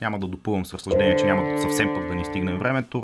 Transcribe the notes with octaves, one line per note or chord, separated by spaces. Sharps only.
D3 C5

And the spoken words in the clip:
няма да допълвам с разсъждение, че няма да съвсем пък да ни стигне времето.